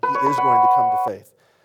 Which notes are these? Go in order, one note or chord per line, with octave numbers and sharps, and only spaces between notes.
B4
C#5
B5
F#5